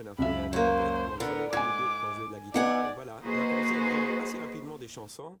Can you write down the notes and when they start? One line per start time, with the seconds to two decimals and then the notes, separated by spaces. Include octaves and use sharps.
0.19 C#2 F#2 E5 B5
0.53 F#3 A#3 C5
1.20 D3 B3 A#4
1.53 G#2 G#5 D6 G#6
2.54 B3 D#4 G4 D5 F#5 G#5
3.22 A#3 D#4 F#4 G#4 B4 C5